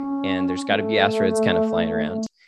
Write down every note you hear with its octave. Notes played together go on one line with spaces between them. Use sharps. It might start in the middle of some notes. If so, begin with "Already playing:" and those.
Already playing: C#4
A3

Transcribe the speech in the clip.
and there's got to be asteroids kind of flying around,